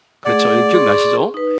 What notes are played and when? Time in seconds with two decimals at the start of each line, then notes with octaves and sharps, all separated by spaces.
0.25 A3 G#4 D5 F#5
0.72 G#4 C6 C#6
1.34 D#4 B4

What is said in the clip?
그렇죠. 여러분 기억나시죠?